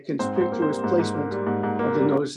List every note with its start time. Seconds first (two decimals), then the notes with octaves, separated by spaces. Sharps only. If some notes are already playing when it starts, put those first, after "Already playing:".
0.19 G#2 C4 C5
0.36 G#2 C4 C5
0.52 A#3
0.62 C4 C5
0.68 G3
0.84 G#2
0.99 G#2
1.15 A#3
1.31 G3
1.47 G#2
1.63 G#2
1.79 A#3
1.95 G3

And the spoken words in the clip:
conspicuous placement of the notice